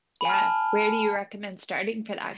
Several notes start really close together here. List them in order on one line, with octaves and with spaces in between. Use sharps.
B5 G#5 F6 A5